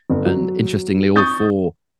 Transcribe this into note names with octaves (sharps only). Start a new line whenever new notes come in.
G1
F#3
C#6 D#6 G6 A6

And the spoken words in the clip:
And interestingly, all four